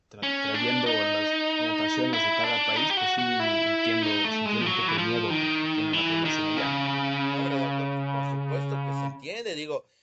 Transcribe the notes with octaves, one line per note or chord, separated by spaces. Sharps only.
C#4
D4
D#4
E4
D4
D#4
G4
F#4
F#4
E4
D#4
A3
G#3
F3
F#3
E3
F3
D#3
E3
D#3
C#3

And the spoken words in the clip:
trayendo las mutaciones de cada país, pues sí entiendo, se entiende un poco el miedo que, tiene la población allá. Hombre, doctor, por supuesto que se entiende, digo,